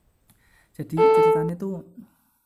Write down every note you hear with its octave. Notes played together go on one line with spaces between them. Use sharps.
A4